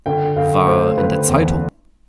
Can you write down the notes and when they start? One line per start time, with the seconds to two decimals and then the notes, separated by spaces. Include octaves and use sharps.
0.06 D3 G5
0.36 D3 F5
0.67 A3 C5
0.97 D3 B4
1.28 E2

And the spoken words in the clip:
war in der Zeitung.